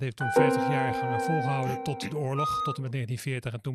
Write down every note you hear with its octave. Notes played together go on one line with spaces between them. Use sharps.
G5 F#6
B3 C4 A#4
D#6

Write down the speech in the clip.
heeft toen 50 jaar gangen volgehouden tot de oorlog, tot en met 1940 en toen